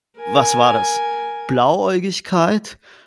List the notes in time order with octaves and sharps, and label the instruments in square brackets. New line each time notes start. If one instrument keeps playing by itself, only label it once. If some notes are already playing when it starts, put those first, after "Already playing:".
[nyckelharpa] A#4 G#5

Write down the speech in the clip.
Was war das? Blauäugigkeit